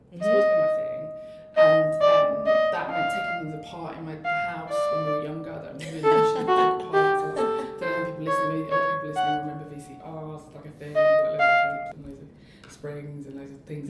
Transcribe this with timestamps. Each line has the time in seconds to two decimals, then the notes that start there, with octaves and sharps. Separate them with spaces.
0.23 D#5
1.57 D#5
2.01 D5
2.46 D#5
2.91 F5
4.25 F5
4.70 D5
6.04 A4
6.48 F#4
6.93 G4
7.38 A4
7.82 C5
8.28 C#5
8.72 C#5
9.16 F#5
10.96 D#5
11.40 F5